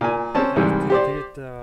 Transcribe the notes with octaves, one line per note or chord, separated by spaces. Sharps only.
A#2 G#5
C4 C#4 A5
C2 G#2 E3 G3
G4 C5 D5